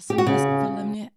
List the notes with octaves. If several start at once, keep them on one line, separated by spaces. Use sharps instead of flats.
G4
F#4
C#3